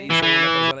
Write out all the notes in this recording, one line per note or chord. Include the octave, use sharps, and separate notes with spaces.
E3
E3